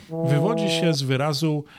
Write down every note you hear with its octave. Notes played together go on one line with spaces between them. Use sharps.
E3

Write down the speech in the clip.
wywodzi się z wyrazu